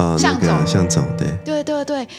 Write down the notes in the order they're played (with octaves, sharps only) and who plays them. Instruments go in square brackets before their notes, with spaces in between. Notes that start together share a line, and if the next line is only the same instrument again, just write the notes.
[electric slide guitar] C#4
E3 A#4 D5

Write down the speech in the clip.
向总，向总对对对对。